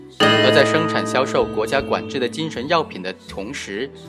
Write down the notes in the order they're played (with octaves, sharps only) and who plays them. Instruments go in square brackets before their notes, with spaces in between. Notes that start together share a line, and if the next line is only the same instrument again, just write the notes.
[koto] A2 D#5 [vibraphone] D#4 A4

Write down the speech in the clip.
而在生产销售国家管制的精神药品的同时，